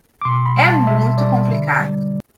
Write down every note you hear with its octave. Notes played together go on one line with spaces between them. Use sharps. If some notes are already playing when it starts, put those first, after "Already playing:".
D6
B2 C6
B5
G3
A5
B2 E5
G3 D5
D3
G3